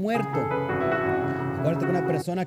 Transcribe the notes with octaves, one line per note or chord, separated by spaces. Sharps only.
C#3 G#4
C#3 A4
F#2 B4
G#1 F#4
E4
F#2 F#4
G#1
C#3
C#3
C#3 E4
C#3
F#4
E3
F#4